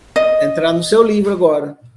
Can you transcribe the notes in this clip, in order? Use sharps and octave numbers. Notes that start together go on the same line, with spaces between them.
D#5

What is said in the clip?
entrar no seu livro agora.